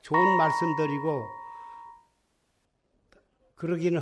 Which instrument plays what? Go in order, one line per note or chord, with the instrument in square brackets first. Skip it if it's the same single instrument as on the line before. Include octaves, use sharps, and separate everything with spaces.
[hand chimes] A#5 B5 C#6 A#6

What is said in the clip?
좋은 말씀들이고 그러기는